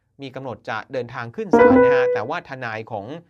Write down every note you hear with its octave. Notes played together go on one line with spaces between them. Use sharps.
A#3
B4
A#3
C4
B4